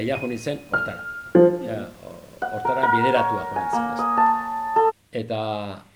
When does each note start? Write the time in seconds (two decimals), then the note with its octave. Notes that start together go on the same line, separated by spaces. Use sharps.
0.15 D#7
0.74 F6
1.35 F3
2.42 F#5
2.65 A#4
2.83 A#4
3.16 C#5
3.56 G#5
3.73 A#3
3.99 D#6
4.17 A5
4.76 A4